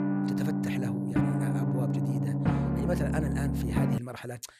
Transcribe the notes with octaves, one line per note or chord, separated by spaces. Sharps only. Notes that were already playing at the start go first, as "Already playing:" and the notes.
Already playing: C#3 G3 D4
C#3 G3 D4
C#2 C#3 F3 A#3
C#3 G3 A#3